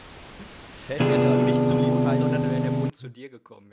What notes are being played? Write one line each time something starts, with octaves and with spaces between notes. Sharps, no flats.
C3 D#3 B3 D4 F4 G#4